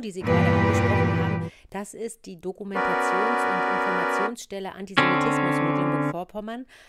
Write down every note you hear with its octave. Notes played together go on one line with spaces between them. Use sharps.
E2 G2 A#2 E3 G4 B4
B3 C#4 F#4 A#4 B4 D5
D3 C4 C#4